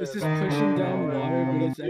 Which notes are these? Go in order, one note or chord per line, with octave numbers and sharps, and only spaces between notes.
D#3
D3
C3
C3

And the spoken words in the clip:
This of is the house. pushing down or water, but it's dude.